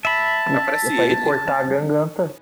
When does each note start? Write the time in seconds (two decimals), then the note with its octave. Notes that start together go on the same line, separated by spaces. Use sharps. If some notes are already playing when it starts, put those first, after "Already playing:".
0.05 E5 A5 B5